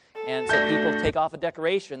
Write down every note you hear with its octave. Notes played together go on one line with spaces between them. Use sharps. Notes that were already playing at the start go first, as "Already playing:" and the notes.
A4
A3 D4 F#4 D5 E5 A5 G6 A#6